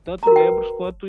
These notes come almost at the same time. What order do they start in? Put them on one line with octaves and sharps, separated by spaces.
A#5 A#4 F#4 G5 B4